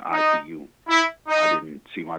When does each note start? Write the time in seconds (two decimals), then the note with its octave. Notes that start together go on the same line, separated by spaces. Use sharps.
0.11 D#4
0.88 E4
1.28 D#4